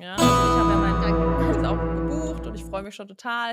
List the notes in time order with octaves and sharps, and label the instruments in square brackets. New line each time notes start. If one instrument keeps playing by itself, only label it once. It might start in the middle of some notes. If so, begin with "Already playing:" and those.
[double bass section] A#1 E3 [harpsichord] B3 E4